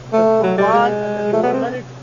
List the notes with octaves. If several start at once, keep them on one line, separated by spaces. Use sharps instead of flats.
A3
F#3
G3
G#3
A3
B3
C4